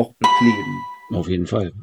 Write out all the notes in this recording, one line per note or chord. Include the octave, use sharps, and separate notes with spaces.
B5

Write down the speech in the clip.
auch kleben. Auf jeden Fall.